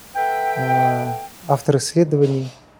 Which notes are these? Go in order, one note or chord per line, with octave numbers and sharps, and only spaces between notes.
A4 B4 E5 F#5 G5